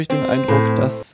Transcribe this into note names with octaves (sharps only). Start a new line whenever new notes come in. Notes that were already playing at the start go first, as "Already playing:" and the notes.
C4
A2